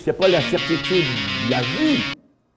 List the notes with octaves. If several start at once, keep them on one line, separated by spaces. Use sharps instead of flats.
G#3
C#3
A#2
C#3
C#3
D#3
C3
C#3
C3
C#3
C3
D#3
C#3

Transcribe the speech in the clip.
ce n'est pas la certitude de la vue,